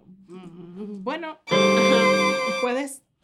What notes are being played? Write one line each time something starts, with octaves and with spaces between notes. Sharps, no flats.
G#2 G3 A3 C5 D6